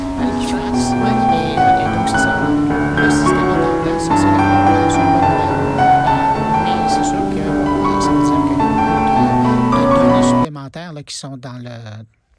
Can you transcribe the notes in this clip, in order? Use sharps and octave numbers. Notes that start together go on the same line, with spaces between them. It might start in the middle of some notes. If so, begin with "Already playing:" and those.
Already playing: F#2
E2
E2
B2 G5
G5
A3
G5
E3 G5
A1 F#5
A2 G5
A1 F#6
D3
D2
D2 G6
F#3 C#6
E3
E3
G2 A5
G2 G5
E3 G5
F#2 G5
F#1 A5
F#1
C#2 F#5
C#2 A5
A3 A5
G5
A3
G5
D2 G5
G3
D2
B5
G3
C#6
D3 B5
F#2
A3 A5
G5
A3
G5
B2 A5
A3 B5
C#4 D6
C#6
B2
B5